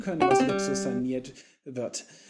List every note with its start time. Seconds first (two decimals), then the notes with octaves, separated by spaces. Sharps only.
0.22 F#4
0.31 G4
0.40 C4
0.49 G3